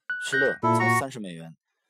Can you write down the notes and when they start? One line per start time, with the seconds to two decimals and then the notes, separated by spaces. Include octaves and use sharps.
0.10 F#6
0.33 F#6 G6 A#6
0.63 A#2 E4 A4
0.79 F#4 A#5 C#6